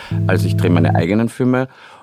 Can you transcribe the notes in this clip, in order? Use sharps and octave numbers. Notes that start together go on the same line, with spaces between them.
G#2 E3